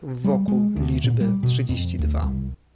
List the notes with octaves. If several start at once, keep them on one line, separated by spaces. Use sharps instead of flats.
G3
G#3
D2
A#2
G3
B2
F2
D2
C2